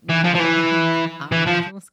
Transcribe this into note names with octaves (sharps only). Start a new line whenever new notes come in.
E3
F3
F3
E3
E3
F3